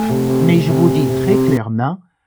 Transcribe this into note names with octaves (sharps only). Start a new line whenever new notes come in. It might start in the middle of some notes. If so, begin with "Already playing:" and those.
Already playing: A3 G#5
C3
C3
C3
C3
C3
C3
C3